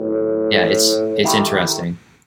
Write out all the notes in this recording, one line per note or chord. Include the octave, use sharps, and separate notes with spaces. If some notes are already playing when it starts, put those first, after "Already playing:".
Already playing: A2 D#3 F#3 B3 F#4
D#3 A3 E4 G4